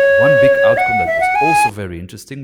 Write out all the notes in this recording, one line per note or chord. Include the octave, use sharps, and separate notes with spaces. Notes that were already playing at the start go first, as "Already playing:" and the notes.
Already playing: C#5
F#5
E5
F#5
G#5